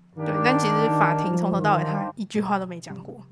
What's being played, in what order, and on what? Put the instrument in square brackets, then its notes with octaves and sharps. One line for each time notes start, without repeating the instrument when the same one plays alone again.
[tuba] D#3 [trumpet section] G3 A#3 D4 G4
[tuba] D#3
F3
[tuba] D#3 [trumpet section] G3 D4 G4 C5 F5